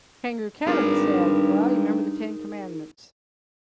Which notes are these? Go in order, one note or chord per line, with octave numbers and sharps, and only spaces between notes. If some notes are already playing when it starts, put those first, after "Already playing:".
G2 D#4 G#4 A#4